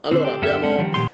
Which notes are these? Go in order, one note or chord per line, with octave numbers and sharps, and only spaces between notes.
D3 C4 A4 A5 C6
G4
F#2 B3 A4 A#4 E5
G#3 C4 C#4 F#5
D#3 F3 G3
A#2 G4 G#4 F#5 C6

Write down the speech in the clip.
Allora abbiamo